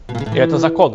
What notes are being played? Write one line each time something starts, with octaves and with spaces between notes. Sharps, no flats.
B2
A#2
C#3
A2
E3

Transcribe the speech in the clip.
И это закон.